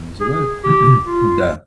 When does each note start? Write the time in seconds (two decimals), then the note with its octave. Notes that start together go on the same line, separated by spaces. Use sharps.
0.21 G#4
0.64 G4
1.06 F4